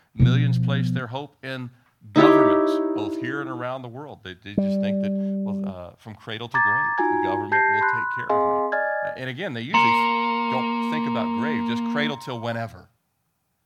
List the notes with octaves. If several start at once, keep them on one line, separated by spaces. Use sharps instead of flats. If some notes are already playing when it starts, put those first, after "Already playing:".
B2 F3
D#4 E4 G4 C#5
G3
A#5 D6 G#6 A6
D#4 F4 F#4 G#5 A#5 G#6
G4 A5 G6 G#6 A#6 C7
B5 C6 F#6
C4 G#4 D#5 F5 G#5 C6
D5 D#5 G#5 F6 G#6 A6
A#3 A#5 C6 C#7